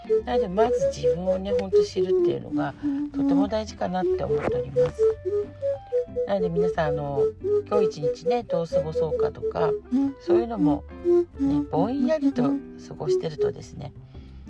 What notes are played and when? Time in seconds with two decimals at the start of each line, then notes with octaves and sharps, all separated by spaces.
0.09 A4
0.33 B4
0.57 A4
0.69 B4
0.80 C#5
1.03 B4
1.26 C#5
1.50 B4
1.73 G#4
1.96 F#4
2.08 F#4
2.19 F4
2.51 D4
2.82 D4
2.89 C#4
2.98 D4
3.13 C#4
4.02 F4
4.06 F#4
4.29 A4
4.49 A4
4.53 B4
4.76 B4
4.99 A4
5.25 F#4
5.30 G#4
5.62 C#5
5.92 B4
6.16 B4
6.39 A4
6.55 G#4
6.62 A4
6.85 B4
7.16 A4
7.43 F#4
7.48 G#4
7.73 B4
7.79 A4
8.03 B4
8.26 B4
8.49 C#5
8.72 C#5
8.95 B4
9.10 B4
9.18 A4
9.42 A4
9.58 A4
9.65 G#4
9.92 B3
9.97 C#4
10.28 F4
10.58 D4
11.05 F4
11.39 C#4
11.51 D4
11.75 C#4
11.99 B3
12.21 C#4
12.36 B3
12.45 C#4
13.06 F#4
13.39 G#4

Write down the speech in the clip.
なのでまず自分をねほんと知るっていうのがとても大事かなって思っております。なので皆さんあの今日一日ねどう過ごそうかとかそういうのもねぼんやりと過ごしてるとですね